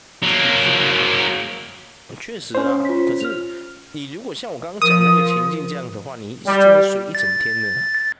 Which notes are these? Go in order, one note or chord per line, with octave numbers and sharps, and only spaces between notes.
F#3 A#3
C#4 C5
F4 B6
F6 F7
F3 A#4 D#6
G3
A6